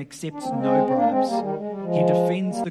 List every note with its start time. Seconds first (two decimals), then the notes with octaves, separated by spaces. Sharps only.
0.31 D4
0.40 C4
0.47 A#3
0.56 G#3 C4
0.83 C4
0.94 A#3 D4
1.09 G#3 C4
1.25 G3 A#3
1.32 G#3
1.40 D#3 G3
1.55 G#3
1.68 G3
1.80 F3 G#3
2.37 G#3
2.48 G3 A#3